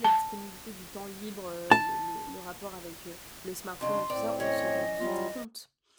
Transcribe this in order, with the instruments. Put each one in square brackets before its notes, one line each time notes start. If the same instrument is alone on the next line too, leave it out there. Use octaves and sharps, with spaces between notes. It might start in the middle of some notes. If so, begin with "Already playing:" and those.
[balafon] A5
[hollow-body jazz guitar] A5
[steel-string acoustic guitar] F2 C#3 [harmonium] D4 [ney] C6
[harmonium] A2 C4 [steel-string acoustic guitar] D5
[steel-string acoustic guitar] E3 C#4 [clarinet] C#5 [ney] D#5
[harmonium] F#3 G3 [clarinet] F4